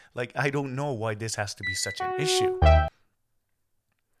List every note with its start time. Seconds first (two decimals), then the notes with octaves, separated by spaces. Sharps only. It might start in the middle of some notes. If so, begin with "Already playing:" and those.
1.63 B6
2.00 F#4
2.62 D#2 E5 G5